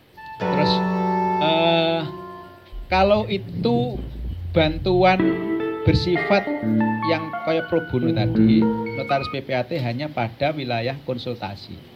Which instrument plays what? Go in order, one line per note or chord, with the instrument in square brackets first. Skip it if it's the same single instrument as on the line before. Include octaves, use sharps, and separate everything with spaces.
[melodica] A5
[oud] F#2 F#3 B4 [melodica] G3 A4 A5
[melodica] F4
[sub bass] E1
D#2
A2
F3
C3
A#1
F2
F#1
C3
[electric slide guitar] E4 G4 A4
A4
G4 G#4 D#5 F5
[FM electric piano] D4
A2
A5
C#6
F5
F#6
E3
A#1
A2
A#4
C#7
D#6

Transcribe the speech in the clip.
Terus eh, kalau itu bantuan bersifat yang kayak pro bono tadi, notaris PPAT hanya pada wilayah konsultasi